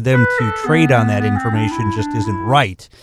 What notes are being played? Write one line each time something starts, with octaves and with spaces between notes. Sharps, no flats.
B4
A4
B3
B3
C4
D4
E4
D4
E4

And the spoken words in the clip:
them to trade on that information just isn't right.